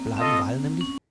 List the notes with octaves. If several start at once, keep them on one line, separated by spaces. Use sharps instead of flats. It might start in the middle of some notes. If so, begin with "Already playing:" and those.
Already playing: A#3 C4
C4 F4 A4 D#5
C#4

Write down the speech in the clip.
bleiben, weil nämlich